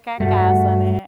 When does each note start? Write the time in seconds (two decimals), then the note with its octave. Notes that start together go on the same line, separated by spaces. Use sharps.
0.20 G2 G3 A3 F#4